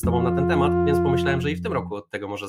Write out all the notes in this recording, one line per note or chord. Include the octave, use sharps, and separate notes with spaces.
F2 F4